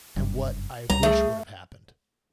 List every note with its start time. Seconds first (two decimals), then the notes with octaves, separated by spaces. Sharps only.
0.16 F#1 G2
0.90 C#2 G3 A#5
1.03 A3 G#4